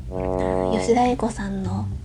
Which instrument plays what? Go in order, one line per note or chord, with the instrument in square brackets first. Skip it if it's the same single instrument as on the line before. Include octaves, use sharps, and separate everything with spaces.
[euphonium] F#2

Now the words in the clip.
吉田栄子さんの